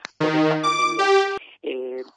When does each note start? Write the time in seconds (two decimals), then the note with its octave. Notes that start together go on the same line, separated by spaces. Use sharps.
0.20 D#3
0.63 D6
0.99 G4